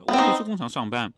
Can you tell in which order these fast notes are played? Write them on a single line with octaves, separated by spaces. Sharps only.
B3 C4 D#4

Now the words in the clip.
我得去工厂上班。